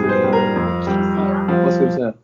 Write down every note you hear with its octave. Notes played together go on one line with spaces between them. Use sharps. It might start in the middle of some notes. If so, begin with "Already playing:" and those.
Already playing: F1 G#2 G3 G#4
C5
G3
A#4
F2
G3
G3
F3